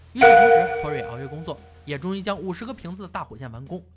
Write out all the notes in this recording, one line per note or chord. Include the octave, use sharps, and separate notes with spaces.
A#4 F5 F#5